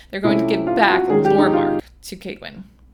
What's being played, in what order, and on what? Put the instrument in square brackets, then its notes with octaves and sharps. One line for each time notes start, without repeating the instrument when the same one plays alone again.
[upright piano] C3 F3 A3 C#4 E4
F4
F#4
D#3 G#3 C#4 G#4
G4
D#4
F4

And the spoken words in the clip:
They're going to give back Lormark to Kaedwen,